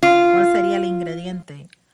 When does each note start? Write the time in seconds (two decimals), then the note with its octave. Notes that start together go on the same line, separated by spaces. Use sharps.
0.03 F4